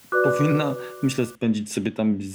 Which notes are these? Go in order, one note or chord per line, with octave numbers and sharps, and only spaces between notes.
F#4 B4 D5 D6 F#6